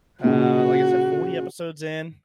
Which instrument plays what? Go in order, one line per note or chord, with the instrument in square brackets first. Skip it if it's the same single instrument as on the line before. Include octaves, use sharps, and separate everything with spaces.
[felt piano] A#2 C#3 [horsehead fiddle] F#4